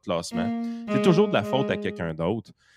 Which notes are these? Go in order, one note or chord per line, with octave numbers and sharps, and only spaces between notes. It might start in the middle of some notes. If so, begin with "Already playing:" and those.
A#3
G#3
G#3